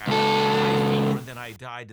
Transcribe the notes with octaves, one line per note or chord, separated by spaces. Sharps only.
C#2 A4